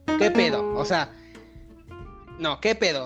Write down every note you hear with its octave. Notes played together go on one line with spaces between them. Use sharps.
D#4
F4
A#3
G#3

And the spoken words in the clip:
¿qué pedo? O sea, no, ¿qué pedo?